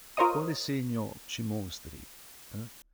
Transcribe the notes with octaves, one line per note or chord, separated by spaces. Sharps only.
F4 A#4 C5 C#5 D#5 D#6